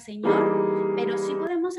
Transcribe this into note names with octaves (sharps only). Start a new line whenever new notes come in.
E3 G3 A#3 D#4 G#4